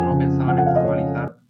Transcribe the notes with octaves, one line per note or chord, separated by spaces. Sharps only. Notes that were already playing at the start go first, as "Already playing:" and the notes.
Already playing: F2 F#5 G#5
C#3
F2 F#5
F#5
F5
D#5
C#3 C#5